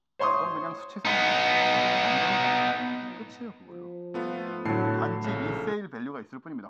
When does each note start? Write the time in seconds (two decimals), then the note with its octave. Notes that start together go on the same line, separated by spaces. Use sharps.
0.19 C5 C#5 C6 C#6 D#6
1.05 B3 D#4
3.68 F3
4.14 A3 B3 F4
4.65 A2 D3 F#3 A4 A5 C7
5.24 A#1 C#3